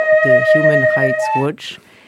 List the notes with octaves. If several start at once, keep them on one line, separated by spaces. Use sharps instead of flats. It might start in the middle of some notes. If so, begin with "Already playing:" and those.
Already playing: D#5
A5